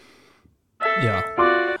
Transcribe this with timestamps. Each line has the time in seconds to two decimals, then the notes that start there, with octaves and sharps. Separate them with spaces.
0.81 A4 E5
1.38 F4 F#4 D5 C6 D6